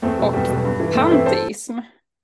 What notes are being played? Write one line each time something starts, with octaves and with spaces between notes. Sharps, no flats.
E2 A3 C4
B2 F#3
E2 G3
B2 F#3
G2
E3
G2 A3
E3 C4 E4
A4 C5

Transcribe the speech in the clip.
Och panteism,